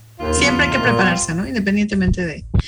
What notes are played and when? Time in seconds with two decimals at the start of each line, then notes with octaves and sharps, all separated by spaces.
0.20 D#2 F4
0.35 C#3 F#3 B3
0.50 E2
0.66 C3 D#3
0.80 A#2
0.96 G3 B3